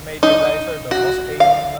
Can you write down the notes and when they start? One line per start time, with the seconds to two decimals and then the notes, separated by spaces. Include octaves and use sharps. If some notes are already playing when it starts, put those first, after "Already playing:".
0.23 D#4
0.91 F#4
1.40 F5